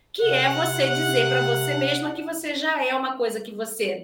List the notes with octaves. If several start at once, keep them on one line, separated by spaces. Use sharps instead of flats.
C3 F#5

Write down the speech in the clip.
Que é você dizer para você mesma que você já é uma coisa que você